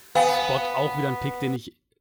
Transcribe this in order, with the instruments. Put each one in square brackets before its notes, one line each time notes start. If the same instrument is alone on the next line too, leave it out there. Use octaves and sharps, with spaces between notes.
[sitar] B3 [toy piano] F5 G5 G#5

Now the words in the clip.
Spot auch wieder ein Pick, den ich